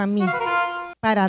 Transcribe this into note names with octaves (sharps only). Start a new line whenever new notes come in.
F#4
F5
B4
A#4
F4